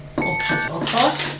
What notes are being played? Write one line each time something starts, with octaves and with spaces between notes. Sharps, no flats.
A5 C#7
A6
D6 F#6 G6